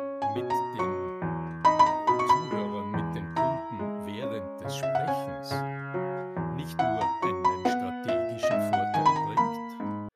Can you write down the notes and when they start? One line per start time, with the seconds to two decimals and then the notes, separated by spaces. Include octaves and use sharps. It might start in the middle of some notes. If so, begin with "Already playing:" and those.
Already playing: C#4
0.22 G#5
0.36 B2
0.50 A#5
0.79 F#3 C#6
1.22 E2
1.64 D#4 B5
1.79 B5
1.86 A#5
2.07 B2 B5
2.19 C#6
2.29 B5
2.51 G#3
2.94 E2
3.36 E4 A#5
3.79 G#3
4.22 C#4
4.64 C#3
4.83 E5
4.95 F#5
5.07 C#4 G#5
5.51 C#3
5.94 F#3
6.37 E2
6.79 E4 F#5
7.01 A#5
7.22 F#3 C#6
7.45 B5
7.65 B3 F#5
8.08 A#2 E5
8.43 D#5
8.51 G#2 E5
8.73 F#5
8.94 D#3 G#5
9.06 B5
9.16 A#5
9.37 A#3 B5
9.80 G#2